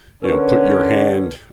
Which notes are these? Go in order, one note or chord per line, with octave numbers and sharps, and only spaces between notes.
D3 C#4 A#4 B4 C#6